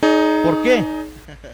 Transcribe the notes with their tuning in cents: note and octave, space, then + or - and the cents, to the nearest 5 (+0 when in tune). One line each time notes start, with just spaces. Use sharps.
D#4 +0 G#4 +30 D5 -40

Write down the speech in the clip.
¿Por qué?